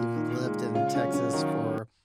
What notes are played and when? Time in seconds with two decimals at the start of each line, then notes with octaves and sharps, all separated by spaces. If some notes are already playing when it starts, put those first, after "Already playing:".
Already playing: A#2
0.16 D#3
0.45 G#3
0.75 C#3 F4
0.95 C#4
1.04 F#3
1.14 C#4
1.33 D#3 F#3